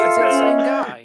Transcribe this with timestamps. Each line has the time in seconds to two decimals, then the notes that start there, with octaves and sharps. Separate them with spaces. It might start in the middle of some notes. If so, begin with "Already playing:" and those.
Already playing: F4 A4 E5
0.17 E5
0.29 C#4
0.43 D#5